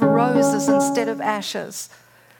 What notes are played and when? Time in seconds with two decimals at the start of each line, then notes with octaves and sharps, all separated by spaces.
0.02 D#3 G#3 C#4
0.35 C#4
0.68 C#4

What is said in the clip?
roses instead of ashes,